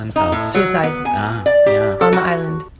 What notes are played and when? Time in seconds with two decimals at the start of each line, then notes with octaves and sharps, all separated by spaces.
0.16 D#4
0.32 A2
0.55 F#3
0.83 B3
1.05 G#5
1.46 D5
1.66 G4
2.01 A4
2.13 F#4